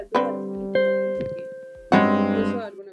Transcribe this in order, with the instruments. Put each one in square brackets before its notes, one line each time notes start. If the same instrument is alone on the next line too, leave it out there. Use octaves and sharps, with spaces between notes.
[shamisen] D3 C4 B4 [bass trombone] G3
[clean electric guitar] C5
[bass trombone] G2 [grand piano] G#3 C4 [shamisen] C#4 E4 F#4